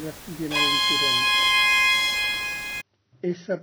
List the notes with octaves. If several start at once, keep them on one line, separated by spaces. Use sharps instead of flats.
G#5 C6